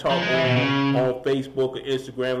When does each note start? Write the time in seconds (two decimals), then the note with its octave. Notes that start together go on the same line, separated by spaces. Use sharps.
0.11 F3
0.22 G#3
0.34 E3
0.45 B2
0.57 C#3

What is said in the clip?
talk on on Facebook or Instagram.